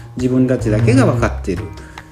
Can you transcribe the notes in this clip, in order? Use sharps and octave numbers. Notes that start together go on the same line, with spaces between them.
A#2
A#2
B2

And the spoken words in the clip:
自分たちだけが分かっている。